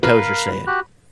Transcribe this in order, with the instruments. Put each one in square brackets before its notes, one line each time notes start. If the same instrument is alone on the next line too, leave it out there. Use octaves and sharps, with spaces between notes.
[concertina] A#4 F5 B5 [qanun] B4
[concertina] F#4 G4 F#6